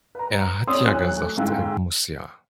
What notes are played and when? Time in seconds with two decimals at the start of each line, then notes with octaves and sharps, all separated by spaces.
0.15 B4 A#5
0.67 C4 D4 C#5 C6 D#6 E6
0.87 B1 F#3 G#5 F#6
1.17 A3
1.37 G1 G#2 F5 G5 E6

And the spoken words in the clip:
er hat ja gesagt, er muss ja.